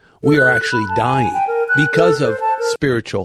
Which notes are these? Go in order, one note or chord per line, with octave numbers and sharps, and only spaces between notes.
A4
F#6
B5
A5
G#5
G5
A#4
F#6
A4
C5
A5
A#4